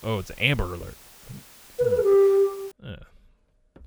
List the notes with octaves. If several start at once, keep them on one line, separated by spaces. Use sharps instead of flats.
B4
A#4
B4
A4
G4